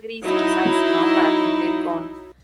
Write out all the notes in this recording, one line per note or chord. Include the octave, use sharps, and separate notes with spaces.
F#3 D#4 E4